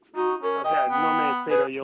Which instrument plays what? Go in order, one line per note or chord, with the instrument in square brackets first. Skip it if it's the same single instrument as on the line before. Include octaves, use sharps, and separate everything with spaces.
[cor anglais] D#4 [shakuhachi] F#4
[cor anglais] C#4 [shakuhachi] A#4
[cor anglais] D#5 [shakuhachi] G5
[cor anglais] B3
[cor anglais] G#4 [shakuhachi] B4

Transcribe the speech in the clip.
o sea, no me espero yo.